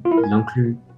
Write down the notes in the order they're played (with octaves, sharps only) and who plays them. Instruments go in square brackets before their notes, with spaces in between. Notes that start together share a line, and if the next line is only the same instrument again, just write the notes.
[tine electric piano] F4
E4
A#4
G#5